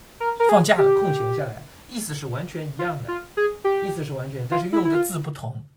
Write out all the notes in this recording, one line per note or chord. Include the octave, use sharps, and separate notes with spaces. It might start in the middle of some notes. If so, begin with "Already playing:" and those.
A#4
A#4
G#4
G4
F4
F4
G#4
G4
F4
E4
E4
F4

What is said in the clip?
放假了，空闲下来，意思是完全一样的，意思是完全，但是用的字不同。